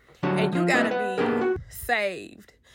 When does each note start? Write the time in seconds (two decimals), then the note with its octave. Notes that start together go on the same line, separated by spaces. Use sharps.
0.23 D3 F#3 G3 D4 F#4 C#5
0.52 F3 F4
0.73 G3 A#3 C4 E4 B4 D#5
0.91 B4 F#5
1.18 A#3 B3 D4 G4 G#4 A#4
1.41 F#4